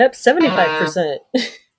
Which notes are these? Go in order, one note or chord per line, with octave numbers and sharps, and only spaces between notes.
E4
E3
F#3
D#3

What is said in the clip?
up seventy five percent.